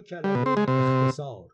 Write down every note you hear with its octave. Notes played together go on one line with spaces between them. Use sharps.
G3
B2
C4
G#3
C3